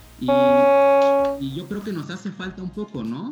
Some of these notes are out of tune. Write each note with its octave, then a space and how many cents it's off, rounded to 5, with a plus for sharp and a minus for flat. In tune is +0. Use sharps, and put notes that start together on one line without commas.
C#4 +5